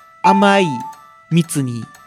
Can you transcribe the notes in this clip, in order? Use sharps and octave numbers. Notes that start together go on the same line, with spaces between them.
A5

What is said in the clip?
甘い蜜に